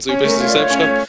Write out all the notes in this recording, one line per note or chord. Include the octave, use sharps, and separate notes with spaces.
C#4 C#5
A3 A#4
F4 C#5
D5
A3 C#5
C#4
A3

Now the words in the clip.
so über sich selbst schreibt.